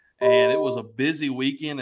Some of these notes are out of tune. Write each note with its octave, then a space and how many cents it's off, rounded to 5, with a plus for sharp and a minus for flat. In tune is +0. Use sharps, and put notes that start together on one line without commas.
G4 +0 D#5 +0 B5 +0